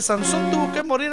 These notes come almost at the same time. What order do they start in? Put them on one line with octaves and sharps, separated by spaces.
F#3 C#4 F4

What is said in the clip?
Sansón tuvo que morir